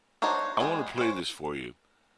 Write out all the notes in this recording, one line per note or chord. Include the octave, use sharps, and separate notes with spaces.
D4 D#4 F#4 C5 C#5
G3 G#3 C4 G#4
C#4 C5